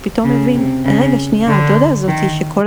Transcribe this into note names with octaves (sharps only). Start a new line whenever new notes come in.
C#3
C3
C#3
D3
D#3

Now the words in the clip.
פתאום מבין, רגע שנייה, הדודה הזאתי שכל